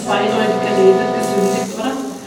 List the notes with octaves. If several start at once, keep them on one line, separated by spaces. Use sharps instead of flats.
C3 B3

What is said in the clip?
zweideutig geredet, gesündigt, oder?